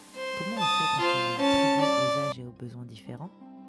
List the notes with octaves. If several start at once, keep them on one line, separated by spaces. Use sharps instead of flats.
C5
A5 D#6
F4 C5
C#4 A5
D5